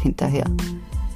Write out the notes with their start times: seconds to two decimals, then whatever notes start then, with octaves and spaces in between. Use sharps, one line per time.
0.22 F#3
0.30 C3
0.37 B2
0.45 F3